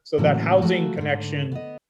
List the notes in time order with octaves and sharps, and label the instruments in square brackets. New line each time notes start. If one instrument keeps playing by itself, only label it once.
[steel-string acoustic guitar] A2 C#3 E3 F#3 G#3 A#3
F3 F#3 G#3 A3 F#4
G#2 D3
B3 D#5